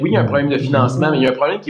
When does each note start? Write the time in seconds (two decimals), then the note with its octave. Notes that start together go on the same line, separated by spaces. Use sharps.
0.11 A#2
0.23 G#2
0.35 C#3
0.48 C#3
0.60 C3
0.72 A#2
0.84 C3
0.97 F3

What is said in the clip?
Oui, il y a un problème de financement, mais il y a un problème qui